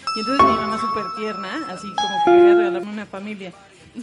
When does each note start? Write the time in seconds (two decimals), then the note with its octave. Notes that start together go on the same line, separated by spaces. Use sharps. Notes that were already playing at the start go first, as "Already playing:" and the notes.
0.07 E6
0.39 C#6
1.98 G#5
2.27 F4